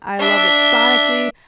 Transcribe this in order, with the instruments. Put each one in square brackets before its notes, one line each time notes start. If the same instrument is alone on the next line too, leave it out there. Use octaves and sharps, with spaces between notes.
[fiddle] D4 E5